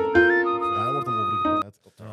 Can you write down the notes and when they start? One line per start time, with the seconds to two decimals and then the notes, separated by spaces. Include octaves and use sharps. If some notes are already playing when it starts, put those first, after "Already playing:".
Already playing: A4 A#4
0.15 F4 G6
0.30 A6
0.45 D#6
0.61 D#6
1.06 D#6
1.45 D#4